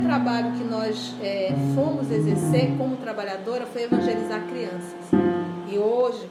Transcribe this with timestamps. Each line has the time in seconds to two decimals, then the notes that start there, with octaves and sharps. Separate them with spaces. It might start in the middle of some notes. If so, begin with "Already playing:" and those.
Already playing: B2
1.49 C#3
1.79 C#3
2.10 D#3
2.30 F3
2.42 D#3
2.50 C#3
3.92 F3
5.13 F3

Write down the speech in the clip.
trabalho que nós é, fomos exercer como trabalhadora foi evangelizar crianças. E hoje,